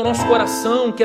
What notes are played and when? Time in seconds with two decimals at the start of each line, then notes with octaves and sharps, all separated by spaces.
0.04 A#2
0.19 C4 E4 A4 C5 A#5 B5